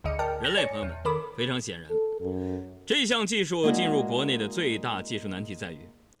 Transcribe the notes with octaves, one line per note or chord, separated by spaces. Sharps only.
G#1 D2 D3 D#5 C#7
A#4 D5 G5 A5 F6
A6 A#6
C#5 D5 G#5 C#7
E2
D#3 A4 A#4 B5 D6
A4
F#2
G#3 A#3 D4 E4 F#4